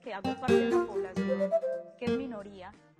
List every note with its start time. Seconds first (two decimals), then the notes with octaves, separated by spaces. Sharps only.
0.24 C4 A#4
0.48 A#3 G4
0.70 F4
0.93 G4
1.16 G3 A#4
1.28 C5
1.39 D5
1.51 E5
1.62 C5
2.07 A#3 A#4